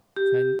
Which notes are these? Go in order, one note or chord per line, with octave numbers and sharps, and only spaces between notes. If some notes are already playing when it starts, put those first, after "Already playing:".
G4